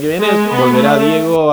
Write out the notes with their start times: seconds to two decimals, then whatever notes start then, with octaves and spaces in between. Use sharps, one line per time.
0.20 G#3
0.48 B3
0.76 A3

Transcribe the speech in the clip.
que viene, volverá Diego